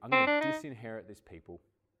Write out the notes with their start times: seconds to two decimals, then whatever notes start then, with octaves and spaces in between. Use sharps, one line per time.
0.12 C4
0.27 D4
0.41 D#4